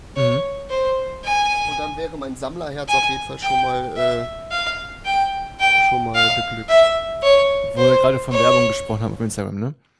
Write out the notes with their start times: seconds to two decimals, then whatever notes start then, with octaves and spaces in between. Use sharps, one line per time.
0.16 C#5
0.70 C5
1.24 G#5
2.88 G#5
3.43 G5
3.96 E5
4.51 F5
5.05 G5
5.60 G5
6.15 F5
6.69 E5
7.23 C#5
7.77 C5
8.32 C#5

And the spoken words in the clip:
Mhm. Und dann wäre mein Sammlerherz auf jeden Fall schon mal, äh, schon mal beglückt. Wo wir gerade von Werbung gesprochen haben auf Instagram, ne?